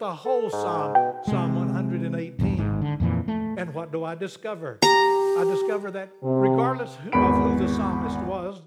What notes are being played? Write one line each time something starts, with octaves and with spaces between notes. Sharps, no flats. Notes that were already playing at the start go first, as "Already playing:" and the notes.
A4
G#2
B2 G5
C3 G#3
D1 B1 E2 G2
G#1 G#2
D3
F2 A#2 D#3 E3
A3
G4 A#5
C3
G#1 E2 B3 B5 D7